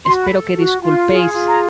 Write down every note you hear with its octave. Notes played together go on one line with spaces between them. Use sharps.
F#4 C6
B5
A4
F#4
F4
G#4
F4
A#5